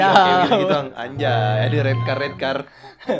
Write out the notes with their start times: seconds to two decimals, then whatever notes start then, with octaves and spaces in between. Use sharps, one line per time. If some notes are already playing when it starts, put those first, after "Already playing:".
1.16 A#2 A#3 F#4
1.92 C6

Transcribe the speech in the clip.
iya, kayak begitu Ang. anjay, ada red card, red card.